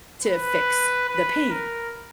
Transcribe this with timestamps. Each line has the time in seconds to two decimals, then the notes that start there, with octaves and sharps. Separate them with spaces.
0.23 B4
1.08 B4
1.51 A#4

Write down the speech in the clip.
to fix the pain.